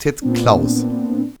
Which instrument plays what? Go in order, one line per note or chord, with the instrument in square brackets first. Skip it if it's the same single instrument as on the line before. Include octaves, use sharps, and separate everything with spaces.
[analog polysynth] A#2 B3 C4 D4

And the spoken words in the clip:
es jetzt Klaus.